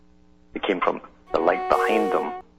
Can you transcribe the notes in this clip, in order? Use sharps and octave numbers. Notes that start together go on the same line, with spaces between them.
F#4
A#4